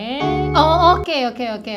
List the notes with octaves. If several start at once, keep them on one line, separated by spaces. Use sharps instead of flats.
D2 D3 F#4 G#4 C#7